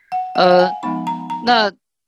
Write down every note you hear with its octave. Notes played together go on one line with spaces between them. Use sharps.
F#5
F#5
F5
F#5
G#5
F3 G#3 B3 D#4 B5
A#5
A#5
F#5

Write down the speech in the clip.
呃，那